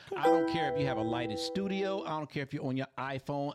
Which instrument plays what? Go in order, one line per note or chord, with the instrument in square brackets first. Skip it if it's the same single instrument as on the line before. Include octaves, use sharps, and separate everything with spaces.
[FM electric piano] E4 B4 G5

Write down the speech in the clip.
I don't care if you have a lighted studio. I don't care if you're on your iPhone.